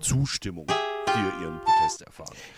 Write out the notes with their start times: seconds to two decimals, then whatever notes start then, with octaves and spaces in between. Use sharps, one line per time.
0.68 G4 G#4 E5
1.07 F4 G4 G5
1.67 A5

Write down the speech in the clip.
Zustimmung für ihren Protest erfahren.